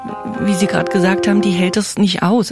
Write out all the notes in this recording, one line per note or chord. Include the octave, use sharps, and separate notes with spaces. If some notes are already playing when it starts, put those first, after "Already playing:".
Already playing: C4
G#3
C4 G4
F3
C4 F4
F3
C4 F4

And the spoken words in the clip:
wie Sie gerade gesagt haben, die hält das nicht aus.